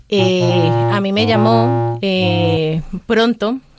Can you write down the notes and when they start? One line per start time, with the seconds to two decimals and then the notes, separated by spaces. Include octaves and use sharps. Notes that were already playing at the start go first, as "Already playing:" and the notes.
0.19 A#2
0.40 B2
0.50 A#2
1.17 G#2
1.34 A#2
1.50 A#2
2.15 G#2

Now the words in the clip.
a mí me llamó pronto